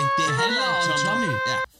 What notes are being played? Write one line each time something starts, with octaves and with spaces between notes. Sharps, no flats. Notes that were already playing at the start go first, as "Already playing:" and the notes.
Already playing: C#5
A4
A#4
B4
C5
C5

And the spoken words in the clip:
Det, Det handler handler om om Tommy. Tommy. Ja.